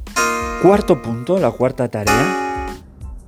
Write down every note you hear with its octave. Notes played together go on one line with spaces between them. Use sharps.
A#3 D#4 F4
C#4 F#4 G#4 D5 F#5